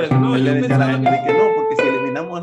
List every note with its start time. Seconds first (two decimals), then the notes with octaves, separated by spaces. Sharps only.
0.11 C3
0.70 C3
1.06 F5
1.29 A4
1.79 B4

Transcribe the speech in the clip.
eso. No, él le decía a la gente que, que, no, porque si eliminamos a